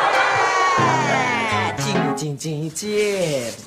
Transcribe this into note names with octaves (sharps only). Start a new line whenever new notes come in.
C5 G5 G#5 C6 C#6
G#2 C3 E3 A3
G#2 A4 F#5 A6 B6
C#3
A3 C4 C#4 F#4 G#4